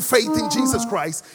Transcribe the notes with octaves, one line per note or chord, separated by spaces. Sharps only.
D#4
D4
C4
A#3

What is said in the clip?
faith in Jesus Christ,